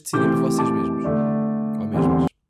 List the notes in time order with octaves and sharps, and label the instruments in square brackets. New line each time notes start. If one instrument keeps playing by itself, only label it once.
[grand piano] C3 E3 A3 C4 D6 G6
A5 D6
D3 A3 D4
E2 D3 G3 C4